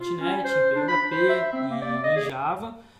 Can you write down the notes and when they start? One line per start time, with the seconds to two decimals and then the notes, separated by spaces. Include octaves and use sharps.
0.01 F4
0.19 C#4
0.44 C5
0.75 D4
0.88 B5
1.11 C5
1.29 E5
1.53 C4
1.70 A#3
1.82 D5
2.04 D#5
2.16 G#4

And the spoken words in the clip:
.NET, em PHP e em Java,